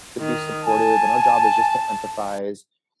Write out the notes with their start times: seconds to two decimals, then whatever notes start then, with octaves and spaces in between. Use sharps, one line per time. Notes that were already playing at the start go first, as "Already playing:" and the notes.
0.20 D#3
0.66 G#5 A5